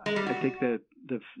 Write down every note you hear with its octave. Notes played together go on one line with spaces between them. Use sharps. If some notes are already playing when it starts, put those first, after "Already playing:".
G#3
G3
F#4